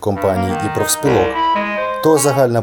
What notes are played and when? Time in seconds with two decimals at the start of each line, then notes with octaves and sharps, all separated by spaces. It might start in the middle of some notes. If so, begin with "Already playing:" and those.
0.15 G2
0.35 A#3
0.50 D#3
0.78 D#4
1.03 C2
1.34 E4
1.55 G#3
1.78 C5
2.15 C#4